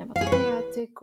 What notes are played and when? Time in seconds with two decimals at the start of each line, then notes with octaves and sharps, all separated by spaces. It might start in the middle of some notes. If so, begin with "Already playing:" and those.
0.16 F5
0.21 G#4
0.27 C#5
0.32 B4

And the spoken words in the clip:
نمط حياتك